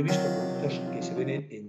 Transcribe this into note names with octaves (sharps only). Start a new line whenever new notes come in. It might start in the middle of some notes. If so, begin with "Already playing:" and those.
Already playing: C3 C4
D#3 F3 F#3
F4
C3
C4
F3
F4
F3
D#4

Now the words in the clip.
he visto productos que se ven en